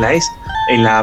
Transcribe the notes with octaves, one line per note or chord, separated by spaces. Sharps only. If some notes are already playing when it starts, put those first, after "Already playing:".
Already playing: A#5
G5
A5
A5